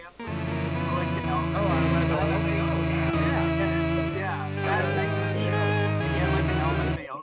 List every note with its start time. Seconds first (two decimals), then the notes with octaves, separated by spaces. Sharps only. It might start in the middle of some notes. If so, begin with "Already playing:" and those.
0.20 A#3
0.27 F2 C#3 E3 A3
0.47 A3
0.51 A#3
0.75 B3
1.23 E2 C#3 E3
1.70 C4
2.18 E2 C#3 E3
3.08 E4
3.13 E2 C#3 E3 D#4
3.37 E4
4.09 G2 D3
4.57 G4
4.71 F#4
4.84 G4
5.04 G#2 D#3
5.53 G#4
6.00 D#2 C#3 E3 G#4
6.23 G4
6.48 F#4
6.64 F4
6.75 G4
6.80 F#4